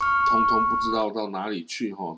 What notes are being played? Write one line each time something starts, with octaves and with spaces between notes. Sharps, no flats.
C#6 F6